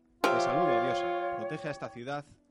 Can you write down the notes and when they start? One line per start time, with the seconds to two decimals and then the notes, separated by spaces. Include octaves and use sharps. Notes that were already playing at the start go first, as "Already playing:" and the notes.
0.24 F3 F4 G4 C#5 E5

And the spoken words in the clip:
Te saludo, diosa. Protege a esta ciudad